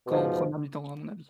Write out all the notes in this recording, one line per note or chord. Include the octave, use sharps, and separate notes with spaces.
G#2 B2 F3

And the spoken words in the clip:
Qu'en première mi-temps, à mon avis.